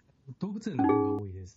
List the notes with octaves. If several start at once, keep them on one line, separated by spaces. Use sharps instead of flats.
C#4
D#4
G#4